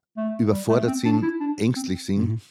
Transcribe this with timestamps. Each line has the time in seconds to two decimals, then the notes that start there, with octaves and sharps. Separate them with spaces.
0.17 A3
0.52 G3
0.69 A3
0.87 C4
1.05 D4
1.22 E4
1.40 D4
1.76 C4